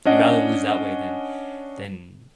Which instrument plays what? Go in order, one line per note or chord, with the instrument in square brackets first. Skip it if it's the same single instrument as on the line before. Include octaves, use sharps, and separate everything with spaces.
[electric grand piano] C#4 D4 D#5 F#5